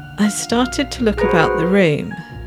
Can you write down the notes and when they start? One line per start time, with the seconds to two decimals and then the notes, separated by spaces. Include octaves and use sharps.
1.17 G#4
1.21 B4
1.25 F#4
1.29 C5